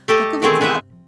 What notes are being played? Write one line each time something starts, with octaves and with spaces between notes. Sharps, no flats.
A3 G4 A4 D#5
B2 D#3 E3 A3 C4 G#4
G#3 B3 C4 B4 E5